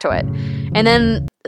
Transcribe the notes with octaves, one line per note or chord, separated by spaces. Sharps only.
F#2 A2 C#3
C#3 F3
D1 E2 C#3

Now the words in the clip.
to it. And then